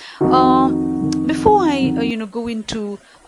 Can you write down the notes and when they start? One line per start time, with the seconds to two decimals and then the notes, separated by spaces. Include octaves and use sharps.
0.20 F2 D#3 D#4 F#4
1.01 F2 D#3
1.81 F2 D#3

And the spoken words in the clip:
Um, before I, uh, you know, go into